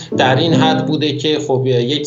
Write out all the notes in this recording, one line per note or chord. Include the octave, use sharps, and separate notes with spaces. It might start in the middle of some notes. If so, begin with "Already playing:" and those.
A2 F#3 A3 D4
C3 D#3 G3 C4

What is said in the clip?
در این حد بوده که خب یک